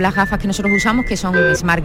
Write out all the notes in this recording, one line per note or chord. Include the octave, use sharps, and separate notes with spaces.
A6
C7
B6
F#4 A4 C5 G6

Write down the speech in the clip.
las gafas que nosotros usamos, que son smart